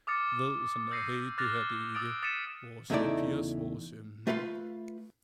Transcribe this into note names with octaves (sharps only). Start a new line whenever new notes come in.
D6 D#6 F6 A6 C#7
D6
E6 G6 A#6 C7 C#7 D#7
D6 F6 F#6 A6 A#6 F7
D#6 E6 A6 D7
D#6 A6 B6 C#7 D#7 E7
E2 C#3 A3 D#4 E4 D5
A3 F4 B4 F5 C6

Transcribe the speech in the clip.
ved sådan der, hey, det her, det er ikke vores øh, peers, vores, øh,